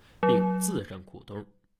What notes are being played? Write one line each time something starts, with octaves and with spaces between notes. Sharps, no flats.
F#3